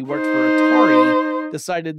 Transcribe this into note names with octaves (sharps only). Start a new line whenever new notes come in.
D#4 C5